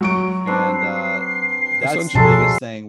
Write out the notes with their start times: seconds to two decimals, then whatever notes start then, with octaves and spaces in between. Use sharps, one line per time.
0.01 F#3 C#6 D7
0.47 C4 D4 B4 C7
2.15 B2 F3 F#3 G#3 G#4 A4 A5 C7